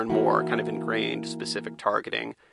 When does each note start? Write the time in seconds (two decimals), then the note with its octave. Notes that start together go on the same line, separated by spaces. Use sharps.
0.09 E3 A#3 D#4 E4 F#4